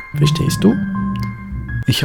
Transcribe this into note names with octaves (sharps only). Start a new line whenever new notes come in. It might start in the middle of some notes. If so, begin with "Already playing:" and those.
D3
E3
A1 A2 F3
G3
G3
C2 A#2
C2 A#2